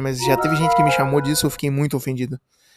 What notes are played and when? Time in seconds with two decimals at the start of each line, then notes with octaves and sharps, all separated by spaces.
0.20 F4 F#4 A#5
0.37 D#5 F#5 E6 F6
0.59 A#4 F5 B5
0.86 C5 G#5 F6
1.12 B4